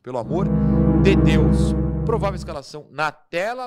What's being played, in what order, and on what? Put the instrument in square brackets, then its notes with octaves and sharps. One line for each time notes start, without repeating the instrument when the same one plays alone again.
[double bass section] C2 D#3 E3 G#3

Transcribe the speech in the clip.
Pelo amor de Deus. Provável escalação na tela.